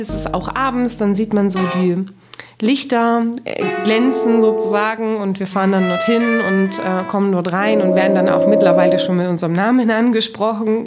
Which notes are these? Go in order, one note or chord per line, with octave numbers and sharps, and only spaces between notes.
G1 D#3 D#4
C3 F#4
F4 F#4 G#4
A3
F#3
E5
D5
E4
F3 C#4 D#4 C#5 D#5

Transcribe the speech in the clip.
ist es auch abends, dann sieht man so die Lichter äh, glänzen sozusagen und wir fahren dann dorthin und äh, kommen dort rein und werden dann auch mittlerweile schon mit unserem Namen angesprochen.